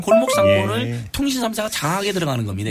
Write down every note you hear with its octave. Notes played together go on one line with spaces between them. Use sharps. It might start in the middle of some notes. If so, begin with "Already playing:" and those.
E5
C5
D5